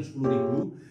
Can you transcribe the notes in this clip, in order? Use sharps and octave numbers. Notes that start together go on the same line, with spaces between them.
A#3 F4 G4 G#4 C#5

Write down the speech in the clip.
10 ribu,